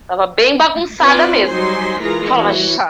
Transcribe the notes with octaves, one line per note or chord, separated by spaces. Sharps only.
C4 E4 F4 B4 D5 E5
F#3 G3 D#4 C5 G#5 C6
E3 G#3 F4 G#4 A#4 A#5
E3 E4 F#4 C#5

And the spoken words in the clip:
Eu tava bem bagunçada mesmo. Eu falava,